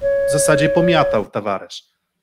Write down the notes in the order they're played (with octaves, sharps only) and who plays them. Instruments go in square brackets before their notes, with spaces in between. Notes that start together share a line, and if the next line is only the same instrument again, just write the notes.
[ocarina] C#5